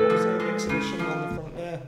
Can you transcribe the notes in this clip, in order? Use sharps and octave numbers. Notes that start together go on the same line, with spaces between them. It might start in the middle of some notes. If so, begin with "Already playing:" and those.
Already playing: A2 A4 B4
F3
G#3
C#3
F3